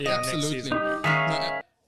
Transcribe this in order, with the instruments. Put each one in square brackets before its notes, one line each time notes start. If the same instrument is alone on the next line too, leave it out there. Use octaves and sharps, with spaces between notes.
[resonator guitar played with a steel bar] D#5
[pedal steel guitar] D#4 G4
[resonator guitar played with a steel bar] D#3 G#3 C#4 [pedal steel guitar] G#4 E5 F5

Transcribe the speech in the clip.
Yeah, next absolutely. season, yeah. No, a-